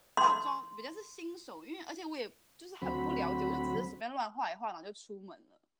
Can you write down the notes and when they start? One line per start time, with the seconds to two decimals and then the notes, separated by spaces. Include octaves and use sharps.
0.17 C6
2.82 D2 F#3 C4 B5